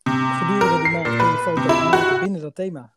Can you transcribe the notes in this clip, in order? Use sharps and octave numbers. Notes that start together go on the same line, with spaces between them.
C3
A#4
C7
A#2
B4
C3
E4
F#4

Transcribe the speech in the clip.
gedurende die maand kun je foto's maken binnen dat thema.